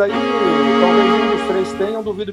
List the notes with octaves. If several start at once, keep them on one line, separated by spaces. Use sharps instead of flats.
A#3 C#4 G#4